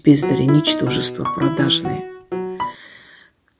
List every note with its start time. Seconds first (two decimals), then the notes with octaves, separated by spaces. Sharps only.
0.22 F#3
0.48 E4
0.67 D#4
0.86 B2
1.25 C#6
1.42 E4
1.59 E3
1.85 F#4
2.32 F#3
2.60 B5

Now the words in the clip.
бездари, ничтожества продажные.